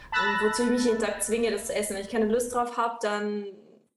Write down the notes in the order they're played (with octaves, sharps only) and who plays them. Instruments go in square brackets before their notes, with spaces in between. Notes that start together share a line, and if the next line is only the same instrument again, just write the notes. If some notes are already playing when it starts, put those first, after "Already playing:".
[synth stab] A5 B5 E6 F#6 A6 A#6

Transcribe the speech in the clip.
äh, wozu ich mich jeden Tag zwinge, das zu essen. Wenn ich keine Lust drauf habe, dann